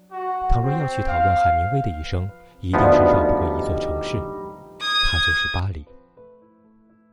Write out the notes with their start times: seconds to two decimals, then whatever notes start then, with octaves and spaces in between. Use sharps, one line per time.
0.12 F#4
0.62 C4
1.08 F5
2.74 D2 F3 G3 B3 D#4
4.81 D#6 G#6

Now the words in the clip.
倘若要去讨论海明威的一生，一定是绕不过一座城市，它就是巴黎。